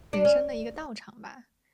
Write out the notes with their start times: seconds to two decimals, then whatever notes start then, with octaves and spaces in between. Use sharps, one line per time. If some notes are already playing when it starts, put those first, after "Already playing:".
0.13 D4
0.25 C#4